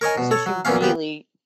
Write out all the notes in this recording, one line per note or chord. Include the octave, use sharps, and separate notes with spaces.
A#4 C#5 D#5 G#5
B2
A4 C#5
F#3
A#2 E3 B3 C#4 F5
D#2 B3 G4